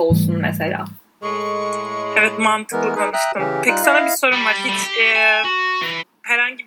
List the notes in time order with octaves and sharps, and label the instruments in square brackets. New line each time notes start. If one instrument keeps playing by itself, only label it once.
[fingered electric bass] G#2 E3 G3 A3
[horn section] A2 G#3 [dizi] C#6
[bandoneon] E3 G#3 B3 A#4
D#4 G#4 B4
E5 G5 A#5 D#6 F#6
C#3 E3 C#4 G4
G3 D#4 F4 F#6
E4 D#5 F5
[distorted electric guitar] G3
G3 A3
G4
G#5
F#4
E3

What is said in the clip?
olsun mesela. Evet mantıklı konuştum. Peki sana bir sorum var. Hiç e, herhangi